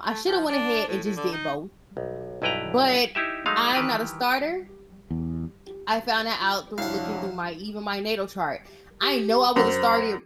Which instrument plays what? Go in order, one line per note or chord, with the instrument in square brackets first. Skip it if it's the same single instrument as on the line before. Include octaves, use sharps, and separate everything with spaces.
[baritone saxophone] A3
F3
D4
A2
A2
D3
D#4
[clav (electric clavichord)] B1
B1 G2 E4 B4 G5 A#5
D#4 E4 G4 E5
F#3 G#3 A3 D#4 F5
D#3 E3 G4 B4
[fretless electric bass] E2
[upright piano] C2 [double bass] F2 [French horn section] F3 F#3 D4 [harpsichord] F5 F#5
[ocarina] G4
[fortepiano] F#2 [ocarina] C5